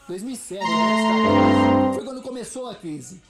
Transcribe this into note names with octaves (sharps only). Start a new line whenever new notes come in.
A3 A#5 C6
G2 C4